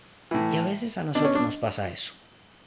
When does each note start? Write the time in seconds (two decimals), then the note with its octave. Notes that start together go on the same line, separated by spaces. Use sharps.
0.31 A2 E3
1.15 B2 D4
1.24 C#4
1.35 D4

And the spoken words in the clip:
Y a veces a nosotros nos pasa eso.